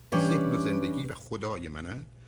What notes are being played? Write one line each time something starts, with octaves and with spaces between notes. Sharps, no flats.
E3 G3 C#4 D4 G4 B4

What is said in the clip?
ذهن و زندگی و خدای منن